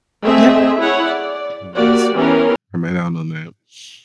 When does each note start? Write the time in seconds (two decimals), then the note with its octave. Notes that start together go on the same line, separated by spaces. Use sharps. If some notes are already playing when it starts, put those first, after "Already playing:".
0.23 A3 C4 G#4 D#5 E5
0.77 E4 G#4 C#5 F#5
1.07 D5
1.76 A#3 F#4 G4 D5
2.14 E3 B3 C#4 G4 A#4